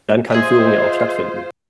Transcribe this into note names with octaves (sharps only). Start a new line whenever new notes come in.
F4 G#4 C5 D#5 E5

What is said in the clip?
dann kann Führung ja auch stattfinden.